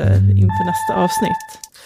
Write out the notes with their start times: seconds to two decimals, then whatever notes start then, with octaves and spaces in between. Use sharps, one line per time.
0.03 G2
0.49 A5